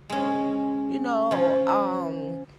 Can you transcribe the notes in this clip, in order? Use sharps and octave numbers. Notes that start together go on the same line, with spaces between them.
G#3 C#4
F3 C#4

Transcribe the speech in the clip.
you know, um,